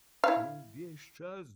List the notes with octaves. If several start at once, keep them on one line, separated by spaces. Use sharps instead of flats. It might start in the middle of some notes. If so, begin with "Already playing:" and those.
E4 F5